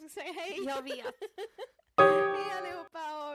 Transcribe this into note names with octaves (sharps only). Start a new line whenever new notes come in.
G4 C#5 D#6